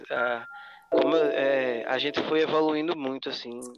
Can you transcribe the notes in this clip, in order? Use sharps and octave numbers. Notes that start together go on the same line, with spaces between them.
F6
D#4 F#4 A4 B4 C5 E5